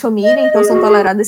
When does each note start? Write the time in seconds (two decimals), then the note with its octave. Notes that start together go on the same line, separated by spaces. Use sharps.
0.24 D#5
0.39 D#5
0.54 G#4
0.70 F#4
0.85 G#4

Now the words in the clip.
família, então são toleradas